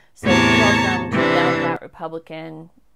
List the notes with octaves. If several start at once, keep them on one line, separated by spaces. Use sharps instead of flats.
E2 A2 C3 C#5 A5 A#5
C3 E3 D4